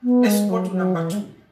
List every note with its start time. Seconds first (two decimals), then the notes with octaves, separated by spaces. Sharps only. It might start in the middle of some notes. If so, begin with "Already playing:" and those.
0.03 B3
0.26 G#3
0.50 F#3
0.72 F#3
0.95 E3
1.12 G#3